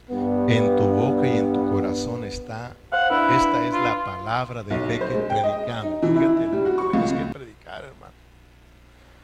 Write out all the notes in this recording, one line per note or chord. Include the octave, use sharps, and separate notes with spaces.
G2 B3
C5 F5 F#5
D4 E4 B4
F4
B1
C5
G#3
G5
D#5
D#4
E3
E4
G3
F#4
C#6
C#2